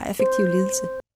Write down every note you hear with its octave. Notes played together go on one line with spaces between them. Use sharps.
C5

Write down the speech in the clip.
affektiv lidelse,